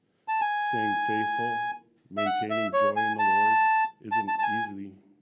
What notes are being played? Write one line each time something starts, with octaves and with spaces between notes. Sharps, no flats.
A5
G#5
E5
F#5
E5
C#5
G#5
A5
A5
A5
A5
G#5